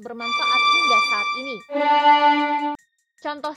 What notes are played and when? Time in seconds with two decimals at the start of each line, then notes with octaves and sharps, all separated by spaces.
0.23 D6
1.74 D4